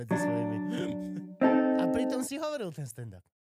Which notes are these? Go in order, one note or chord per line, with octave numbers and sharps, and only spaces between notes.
F#3 D4
C4 D#4 A4